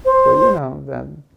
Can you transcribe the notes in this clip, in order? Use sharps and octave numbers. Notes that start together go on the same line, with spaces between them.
C5